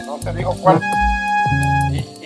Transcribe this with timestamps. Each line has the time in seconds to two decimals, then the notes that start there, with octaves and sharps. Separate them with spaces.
0.22 G#1
0.66 D#3 E3 G3
0.81 G#5
1.50 E2 C#3 C#4